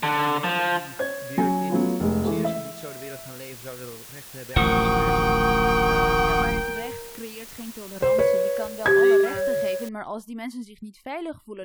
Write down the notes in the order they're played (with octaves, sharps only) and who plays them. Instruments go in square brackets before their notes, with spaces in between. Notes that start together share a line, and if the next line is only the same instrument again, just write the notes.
[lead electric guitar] D3
F3
[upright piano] C#5 G#6
F#3 C#4 G#5
F#3 A3 B3 C#4 F4
F1 G#3
E3 G#3 A3
E5
[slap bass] D1 A1 F3 [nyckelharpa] A#4 [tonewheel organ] F#5 C#6 D#6 [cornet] G5
[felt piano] C5
B4 C#5
[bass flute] G4 [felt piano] G#6
[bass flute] C#5